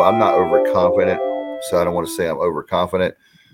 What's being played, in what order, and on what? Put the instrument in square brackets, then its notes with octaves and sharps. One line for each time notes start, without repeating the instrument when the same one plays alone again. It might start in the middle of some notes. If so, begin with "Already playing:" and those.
Already playing: [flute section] E5 G5
F4
G4
D4
D4
G4 E5
D4
C5
E4
E4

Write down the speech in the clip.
I'm not overconfident, so I don't want to say I'm overconfident,